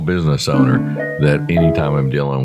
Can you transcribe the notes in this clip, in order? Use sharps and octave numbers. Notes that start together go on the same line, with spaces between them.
C4 D4
D3 A3
B4 C#5 D#5
D3
E4 G#4 E5
A#4